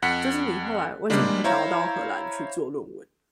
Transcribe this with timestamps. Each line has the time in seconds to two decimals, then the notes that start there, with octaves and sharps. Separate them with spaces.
0.02 F2 F#5 F#6 B6 C#7
1.10 G3 G#3 A#3 D4
1.44 E4 C5 C#5 F5 A#5